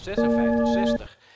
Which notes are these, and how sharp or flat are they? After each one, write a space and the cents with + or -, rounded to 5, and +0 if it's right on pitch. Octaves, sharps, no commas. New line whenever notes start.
A#3 +0 D5 +0 G#5 +35